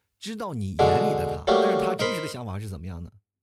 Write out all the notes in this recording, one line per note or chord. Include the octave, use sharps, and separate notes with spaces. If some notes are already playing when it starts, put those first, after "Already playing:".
B2 D3 G#3
F#3 G3 A3 A#3
D#4 A#4 C5 B5